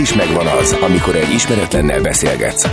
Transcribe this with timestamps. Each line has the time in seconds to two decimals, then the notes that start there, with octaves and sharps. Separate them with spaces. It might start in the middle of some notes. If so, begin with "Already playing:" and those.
0.08 D4 F4
0.30 F#4
0.41 C4
0.51 G4
0.73 B3
1.71 F4
1.82 F#4
1.92 G4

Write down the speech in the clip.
is megvan az, amikor egy ismeretlennel beszélgetsz,